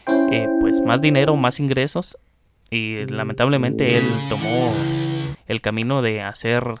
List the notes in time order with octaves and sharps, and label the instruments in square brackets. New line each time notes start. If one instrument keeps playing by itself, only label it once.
[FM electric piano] C#4 E4 C5 G5
[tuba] C3
A1
[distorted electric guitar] C#3
[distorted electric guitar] D3 F#5 [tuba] E3
[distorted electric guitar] C#2